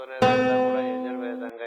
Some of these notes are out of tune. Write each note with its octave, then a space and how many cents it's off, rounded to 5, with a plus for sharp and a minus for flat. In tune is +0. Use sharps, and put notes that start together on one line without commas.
C4 -45